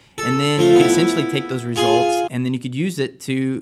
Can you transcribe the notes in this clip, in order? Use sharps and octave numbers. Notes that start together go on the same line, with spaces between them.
A4
F3 A3 F4
B3 E4
F4 G#4 C6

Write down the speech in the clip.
And then you could essentially take those results and then you could use it to